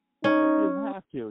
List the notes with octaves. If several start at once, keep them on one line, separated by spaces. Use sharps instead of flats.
C#4 D#4